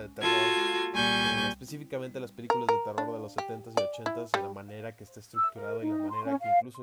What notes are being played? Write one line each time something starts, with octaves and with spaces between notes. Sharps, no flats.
F4 F#4 A4 G#6
A#2 G3 G#5 C#6 G6
A#4
A#4
D4
G4
D5
E4
G3
E6
A#4
D#4
C6
C#4
F5